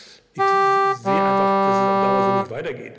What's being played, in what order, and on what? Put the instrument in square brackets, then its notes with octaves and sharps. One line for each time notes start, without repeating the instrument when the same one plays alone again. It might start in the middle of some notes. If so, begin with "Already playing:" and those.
[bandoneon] G4
G3